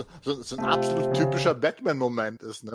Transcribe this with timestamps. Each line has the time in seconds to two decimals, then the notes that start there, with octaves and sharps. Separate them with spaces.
0.58 C3 A3 F4
1.11 C#3